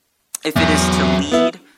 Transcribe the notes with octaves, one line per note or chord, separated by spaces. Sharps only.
E2 F#3 E5
B3 E4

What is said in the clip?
If it is to lead,